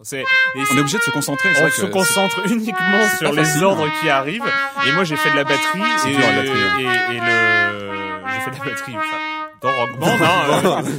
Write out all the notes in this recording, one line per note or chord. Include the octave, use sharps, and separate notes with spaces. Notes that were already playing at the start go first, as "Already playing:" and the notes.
C5
G#4
A#4
C5
A#4
F#4
F#4
D#4
C#4
C#4
D#4
D#4
D#4
F#4
G#4
F#4
F4
D#4
C4
C#4
D#4
C#5
C5